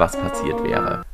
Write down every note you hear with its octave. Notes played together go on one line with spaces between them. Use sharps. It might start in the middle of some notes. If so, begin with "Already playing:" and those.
Already playing: F6
C#4
A#3
A#3
F3 E6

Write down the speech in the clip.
was passiert wäre.